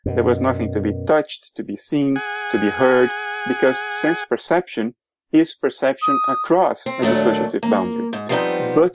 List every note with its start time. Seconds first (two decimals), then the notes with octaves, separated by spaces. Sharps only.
0.06 F#2 B2
2.16 G#4 F#5 G#5
6.02 D#6
6.86 C4
7.02 D#2 A#2 F#3 A3 D4
7.63 A#3
8.13 G#2
8.29 F3 G3 B3 C4 D4 D#4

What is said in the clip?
There was nothing to be touched, to be seen, to be heard, because sense perception is perception across a dissociative boundary. But